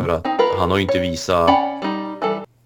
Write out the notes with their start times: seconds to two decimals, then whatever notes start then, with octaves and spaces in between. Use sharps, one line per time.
0.25 C4 D#4
0.39 F4 A#4 B4
0.89 C#5
1.47 C#4 D5 F#5 G5 B5
1.82 G3 D#4
2.22 E3 G3 A4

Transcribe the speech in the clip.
För att han har ju inte visat...